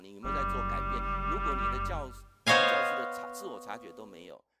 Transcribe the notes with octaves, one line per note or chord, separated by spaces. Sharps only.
F#1 G3
B3 C5 C#5 D#5 F5 G#5